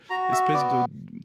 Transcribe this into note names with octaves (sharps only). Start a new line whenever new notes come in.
F#4 A#5
E5
B3 D5